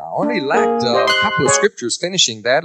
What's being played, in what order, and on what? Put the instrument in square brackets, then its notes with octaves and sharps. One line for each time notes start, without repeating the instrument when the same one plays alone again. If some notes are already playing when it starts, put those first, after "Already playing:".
[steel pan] D4
[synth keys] A#3 G#4
[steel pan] G4 C5 D#5
[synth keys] C6 F#6
[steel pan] G#4 C#5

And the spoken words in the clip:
I only lacked a couple of scriptures finishing that.